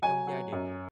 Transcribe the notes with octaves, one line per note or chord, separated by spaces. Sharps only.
F#3 G#5
F#3
F#2